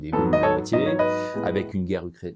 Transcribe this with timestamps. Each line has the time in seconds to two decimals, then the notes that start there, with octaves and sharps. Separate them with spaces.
0.12 G#2 F#3 B3 A4
0.33 D#5
0.43 A4 C#5
0.73 G#2 F#3 B3 D#5
0.86 C#5
0.99 B4 D#5
1.33 A2 G#3 B3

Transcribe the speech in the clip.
début ou la moitié, avec une guerre